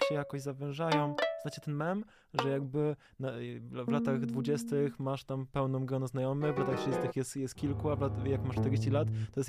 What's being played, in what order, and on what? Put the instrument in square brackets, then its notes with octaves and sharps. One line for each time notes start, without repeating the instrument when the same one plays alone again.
[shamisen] C#5
D4
D5 E5
A#3
[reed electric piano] A#3
[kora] F#4 B4
G3 F#4
D#3 G3 A4 D#5
F3 B3 G#4
[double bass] D#2 G#2
[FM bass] A2